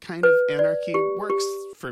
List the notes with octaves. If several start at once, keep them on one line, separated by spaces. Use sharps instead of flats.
B4
D5
G4
G4